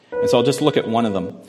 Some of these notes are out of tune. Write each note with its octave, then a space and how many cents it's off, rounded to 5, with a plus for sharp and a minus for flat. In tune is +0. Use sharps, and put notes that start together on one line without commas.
B4 -25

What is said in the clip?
And so I'll just look at one of them.